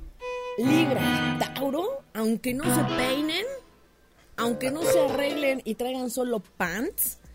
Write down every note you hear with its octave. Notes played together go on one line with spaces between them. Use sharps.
B4
A2 C3 E3 B3 C#4
F2 D#3 A#3 B3 D#4 G6
C2 B3
E4 G#4 C5
D2
D3 A#4 C5 D5
D3 A3 B4
E4 F4 D#5